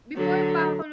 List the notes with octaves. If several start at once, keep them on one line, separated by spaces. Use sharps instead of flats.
D3 F#3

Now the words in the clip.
Before pa ako